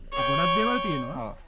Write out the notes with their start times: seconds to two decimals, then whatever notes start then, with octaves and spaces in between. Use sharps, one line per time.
0.12 C#5 G5